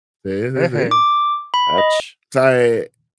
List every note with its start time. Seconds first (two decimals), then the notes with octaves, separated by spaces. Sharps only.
0.91 D6
1.54 B5
1.78 D#5